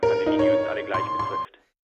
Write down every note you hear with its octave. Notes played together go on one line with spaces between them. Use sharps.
A#4
D#4
C#5
C6
C6